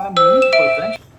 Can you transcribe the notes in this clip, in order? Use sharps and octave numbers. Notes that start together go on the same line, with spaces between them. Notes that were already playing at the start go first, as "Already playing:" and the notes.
Already playing: G5
C5 E6
E7
E5 D7